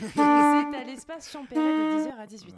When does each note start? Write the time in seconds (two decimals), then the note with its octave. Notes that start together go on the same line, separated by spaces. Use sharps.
0.17 D4
1.55 D#4